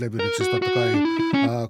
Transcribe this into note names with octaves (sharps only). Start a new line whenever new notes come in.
A#4
F#4
F#4
D4
E4
E4
C#4